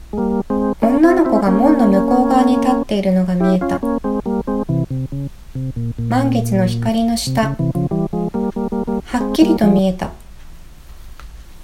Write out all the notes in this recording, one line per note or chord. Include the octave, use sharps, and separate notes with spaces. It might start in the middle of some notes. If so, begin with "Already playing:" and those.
G#3
G3 A#3
G#3 C4
A#3 C#4
C4 E4
C4 E4
A#3 C#4
E4 G4
C#4 F4
A#3 C#4
G#3 C4
G3 A#3
G#3 C4
C3 E3
C3
C#3
C3
A#2
A#2
C3
C#3
C3 E3
C#3 F3
E3 G3
F3 G#3
G3 A#3
G3 A#3
G3 A#3
G3 A#3
G#3 C4
G3 A#3
F3 G#3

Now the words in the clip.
女の子が門の向こう側に立っているのが見えた。満月の光の下はっきりと見えた。